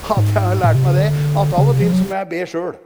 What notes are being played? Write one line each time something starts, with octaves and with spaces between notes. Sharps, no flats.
G#2
A2
C3
C#3
D3
C#3
C3
F3
F#3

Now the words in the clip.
at jeg har lært meg det. At av og til så må jeg be sjøl.